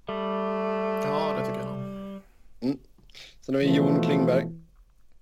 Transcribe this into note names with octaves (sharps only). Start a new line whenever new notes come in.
G3 A3
B2 E3 F3 A3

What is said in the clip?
Ja, det tycker jag nog. Sen har vi Jon Klingberg.